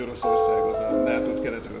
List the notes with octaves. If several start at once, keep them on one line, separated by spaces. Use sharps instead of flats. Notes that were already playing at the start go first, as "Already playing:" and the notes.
A4 B4 F5 G5 C#6
B4 E5
C4 D#4 G#4 C5